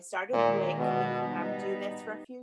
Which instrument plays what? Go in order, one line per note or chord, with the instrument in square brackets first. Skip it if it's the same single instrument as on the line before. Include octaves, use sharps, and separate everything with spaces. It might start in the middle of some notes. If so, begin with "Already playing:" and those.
[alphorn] A#2 [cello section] D#3 G#3 B3
[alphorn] B2
[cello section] G3 B3 D#4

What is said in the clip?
started with WIC thinking I would do this for a few